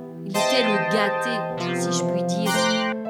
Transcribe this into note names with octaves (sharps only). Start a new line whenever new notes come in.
C5 D#5 G5 A5
C3 F3
G5 A#5 C6 D6 F#6